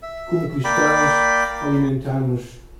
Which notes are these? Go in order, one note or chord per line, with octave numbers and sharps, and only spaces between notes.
E5
A#3 D5 G5 B5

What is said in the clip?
como cristãos, alimentarmos